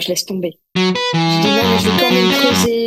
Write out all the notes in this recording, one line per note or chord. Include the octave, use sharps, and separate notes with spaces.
F#3
B4
E3
C#4
F#2
F#2
F4
F#3
C#4
F#2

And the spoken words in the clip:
je laisse tomber. Je dis non mais je vais quand même creuser,